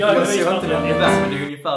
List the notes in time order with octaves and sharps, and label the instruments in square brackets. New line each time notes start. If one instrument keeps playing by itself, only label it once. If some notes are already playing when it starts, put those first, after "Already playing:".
[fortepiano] C4 D#6
[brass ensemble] E2 A#3 D5
[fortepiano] G2 G3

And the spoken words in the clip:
jag jag såg vet inte vem det det var är. men det är ungefär